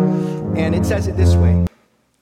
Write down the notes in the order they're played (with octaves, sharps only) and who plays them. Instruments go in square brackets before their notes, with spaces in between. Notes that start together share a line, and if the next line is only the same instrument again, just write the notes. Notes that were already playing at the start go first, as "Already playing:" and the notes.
Already playing: [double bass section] D#3 F#3
F2 G#2
F2